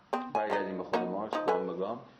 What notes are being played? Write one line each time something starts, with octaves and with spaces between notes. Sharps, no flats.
B3 C4
G#5
D3 F3 D#4
A#3 D#4 F#4
F3 D#4
A4 B4 G#5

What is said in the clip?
برگردیم به خود مارکس گام به گام.